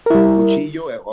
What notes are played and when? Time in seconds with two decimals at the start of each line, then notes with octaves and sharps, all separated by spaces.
0.06 A#4
0.10 E4
0.15 G3